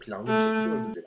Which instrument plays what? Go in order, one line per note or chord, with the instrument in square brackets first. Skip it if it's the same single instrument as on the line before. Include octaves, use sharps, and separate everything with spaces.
[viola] A3